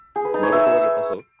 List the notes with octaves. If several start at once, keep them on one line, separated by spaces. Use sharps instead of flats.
G#4
B4
D#4
C#5
E5